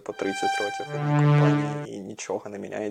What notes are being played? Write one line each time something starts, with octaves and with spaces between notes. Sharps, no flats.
G5
D3